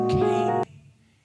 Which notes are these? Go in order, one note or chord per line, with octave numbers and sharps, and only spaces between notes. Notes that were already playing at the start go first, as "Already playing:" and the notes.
Already playing: A#2 G#3 D#4 F#4
F4 G#4
F#4 A#4